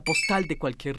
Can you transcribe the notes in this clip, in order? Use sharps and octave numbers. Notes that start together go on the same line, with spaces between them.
D7
E7
C#7